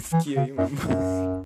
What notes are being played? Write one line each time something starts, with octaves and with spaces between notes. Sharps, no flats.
E3
C#3
F#2
F#2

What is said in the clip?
hii mambo.